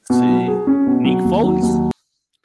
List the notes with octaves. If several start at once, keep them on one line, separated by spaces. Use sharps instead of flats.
B2
F#3
G#4
C#4
B2
F#3
D#2
F#3
D#2